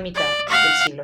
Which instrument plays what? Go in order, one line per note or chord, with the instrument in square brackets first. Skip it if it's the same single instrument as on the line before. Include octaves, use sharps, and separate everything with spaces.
[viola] D5
F5 F#5